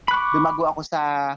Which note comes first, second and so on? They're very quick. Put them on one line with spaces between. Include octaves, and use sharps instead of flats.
B5 F#6 C#6 D6